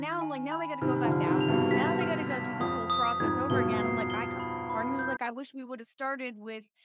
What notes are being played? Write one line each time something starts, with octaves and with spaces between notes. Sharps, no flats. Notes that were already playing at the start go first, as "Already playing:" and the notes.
Already playing: D#3
G#5
B5
C3 D#3 F6
D3 F3
F6
C3 D#3
F7
G2 B2
G2 B6
F6
B6
F2 D#6
D#6
F2 G#2 G#6
G2 B2 G7
C7
G7
B5
B5
G6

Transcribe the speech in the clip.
now I'm like, now they got to go back out. Now they got to go do this whole process over again. I'm like, I, part of me like, I wish we would have started with